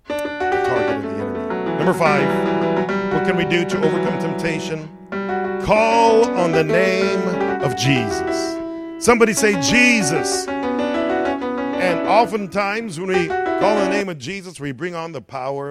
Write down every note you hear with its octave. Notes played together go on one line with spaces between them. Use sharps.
D4
D4
F#4
G4
F#4
D4
C#4
A3
B3
A3
F#3
E3
F#3
F#3
G3
E3
F#3
E3
E3
F#3
G3
F#4
G3
F#3
E3
F#3
G3
F#4
F#4
D4
C#4
B3
B3
E4
G4
A3
A3
G3
C#4
G4
F#4
F#4
F#4
E4
G4
F#4
E4
C#4
C#4
D4
F#4
G4
F#4
C#4
B3
D4
E4
F#4
C#4
B3
C#4
D4
E4
D4
G4
F#4
E4
D4
C#4